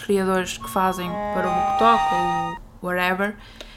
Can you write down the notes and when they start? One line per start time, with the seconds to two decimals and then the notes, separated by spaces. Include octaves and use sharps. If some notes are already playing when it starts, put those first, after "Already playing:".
0.61 C#6
1.07 G#3
1.44 G5 D#6
1.79 A#5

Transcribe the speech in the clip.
criadores que fazem para o BookTok ou whatever